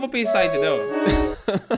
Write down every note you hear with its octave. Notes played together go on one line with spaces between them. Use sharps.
C#5 E5
G#4
D4 D#4 F#4